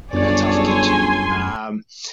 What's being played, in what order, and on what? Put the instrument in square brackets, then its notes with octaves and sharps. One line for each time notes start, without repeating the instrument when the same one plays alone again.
[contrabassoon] G1 [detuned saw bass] F#2 [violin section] G#4 A4 C#5 [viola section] D5
[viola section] G#5 C6